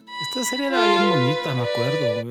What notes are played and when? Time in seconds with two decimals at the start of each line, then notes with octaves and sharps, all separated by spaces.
0.11 B5
0.71 F4 A4
1.03 B4
1.62 B4 D5